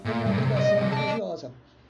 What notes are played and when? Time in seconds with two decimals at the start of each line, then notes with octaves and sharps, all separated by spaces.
0.05 A#2
0.26 G2
0.39 C3
0.56 D5 D#5
0.77 C3 G3
0.92 D5 A5